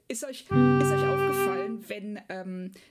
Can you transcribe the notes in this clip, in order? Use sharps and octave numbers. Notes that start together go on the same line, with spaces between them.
G2 C#3 B3 G4